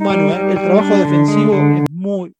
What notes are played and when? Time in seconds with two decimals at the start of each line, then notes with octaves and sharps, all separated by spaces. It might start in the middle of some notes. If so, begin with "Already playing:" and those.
Already playing: D#4
0.10 G3
0.33 G3
0.56 G3
0.81 D4
1.05 D3
1.28 G#3
1.52 D3